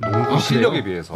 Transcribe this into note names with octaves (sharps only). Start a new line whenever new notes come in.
E5
G#4
G#4